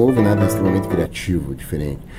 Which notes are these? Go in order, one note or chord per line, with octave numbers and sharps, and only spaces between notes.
D5
E3 G3
B4
A2 D5 E5
E3 G3
B2 D5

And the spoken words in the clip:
houve nada extremamente criativo, diferente.